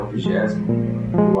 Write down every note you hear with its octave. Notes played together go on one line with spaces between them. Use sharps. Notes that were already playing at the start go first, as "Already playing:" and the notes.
Already playing: A#2
F3 G#3
A#2
F3 G#3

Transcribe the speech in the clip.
o vigésimo. Eu